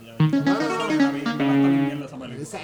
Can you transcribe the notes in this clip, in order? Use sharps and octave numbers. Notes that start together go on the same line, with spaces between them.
D#3
C#4
C#4
D#4
F#4
A#4
D#4
C#4
A#3
C#3